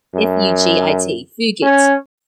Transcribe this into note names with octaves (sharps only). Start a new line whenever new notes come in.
F#2
C#4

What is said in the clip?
F U G I T. Fugit.